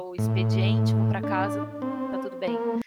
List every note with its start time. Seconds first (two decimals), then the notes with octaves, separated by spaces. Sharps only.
0.18 A2
1.23 D4
1.82 C4
2.48 A#3